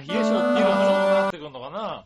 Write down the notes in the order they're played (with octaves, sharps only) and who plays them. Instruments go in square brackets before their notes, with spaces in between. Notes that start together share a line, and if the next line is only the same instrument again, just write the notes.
[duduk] A3 [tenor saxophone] D4
[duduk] B3
G3